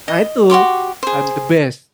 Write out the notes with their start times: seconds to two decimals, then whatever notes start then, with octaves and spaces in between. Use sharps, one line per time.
0.08 D#5
0.50 F#4 G4 C6 D6
1.03 G#4 C5